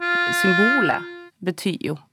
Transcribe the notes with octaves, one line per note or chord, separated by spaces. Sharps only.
F4